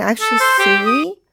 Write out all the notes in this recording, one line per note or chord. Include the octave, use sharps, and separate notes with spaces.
A4
C5
G4
D#6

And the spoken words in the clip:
actually see